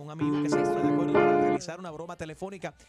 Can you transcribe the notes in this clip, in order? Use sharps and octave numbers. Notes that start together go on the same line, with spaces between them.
D3
G#3 D4 F4
D3
G#3 D4 F4